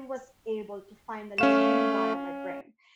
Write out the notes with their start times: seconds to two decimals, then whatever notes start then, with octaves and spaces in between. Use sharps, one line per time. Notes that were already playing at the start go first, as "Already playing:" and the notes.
1.38 A3 C#4 F5 E7